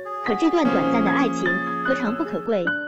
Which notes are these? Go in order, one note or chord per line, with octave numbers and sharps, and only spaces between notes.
G#4
F3 A#3 C#4 C5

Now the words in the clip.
可这段短暂的爱情何尝不可贵？